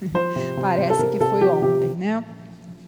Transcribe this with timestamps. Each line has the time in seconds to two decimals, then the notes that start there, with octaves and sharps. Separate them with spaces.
0.14 F3 C5
0.36 C3
0.57 C3
0.78 C3
0.90 A4
0.99 C3 A#4
1.20 C3 A4
1.41 F3 G4
1.62 C3 G4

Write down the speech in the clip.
Parece que foi ontem, né?